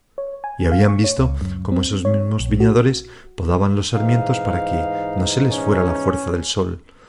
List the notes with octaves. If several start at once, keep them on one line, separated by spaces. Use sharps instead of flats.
C#5
G#5
F5
C#6
C#5
C#2
F#2
C4
C#5
A#1
F#4
G#2 E3 D#4 F5
C#4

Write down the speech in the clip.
y habían visto cómo esos mismos viñadores podaban los sarmientos para que no se les fuera la fuerza del sol